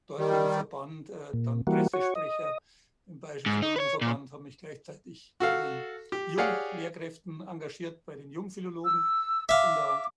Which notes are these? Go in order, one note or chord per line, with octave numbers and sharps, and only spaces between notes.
D#3 G3
A#2
E3 G3 A#3 F#4
F#4 C#5
D#5
G#2
D#4
B4 C#5
A#2
F#4 A4 F5
G4
G4 G#4 C#5 D5 F5 F#5
E6
E5 F5 D6